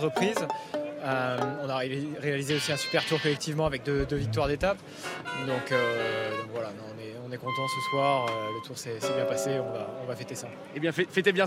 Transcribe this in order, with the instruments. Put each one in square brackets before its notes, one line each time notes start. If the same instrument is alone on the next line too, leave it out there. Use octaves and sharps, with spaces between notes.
[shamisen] A#3 B3 A#4
D4 C#5
A5
D4
C#3
D3 G#4
[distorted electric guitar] A2
C5
G3 A3
[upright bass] E3
E3
A2
D#3
F#3
[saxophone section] D#2 D3 F3 F#4 C#5
B4 F5
G#3 A#3 C#4
C5
F2 A2 G3 G#4 C#5
C#5
[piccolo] C6
[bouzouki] G3 C#4 C#5 E5